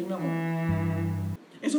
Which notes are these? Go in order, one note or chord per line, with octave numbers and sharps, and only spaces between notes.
E3
G2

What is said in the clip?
Él me amó. Eso